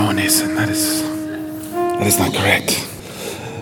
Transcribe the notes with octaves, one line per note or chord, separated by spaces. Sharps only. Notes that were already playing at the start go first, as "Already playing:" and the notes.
Already playing: D#4
F4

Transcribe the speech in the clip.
No, Nathan, that is, that is not correct.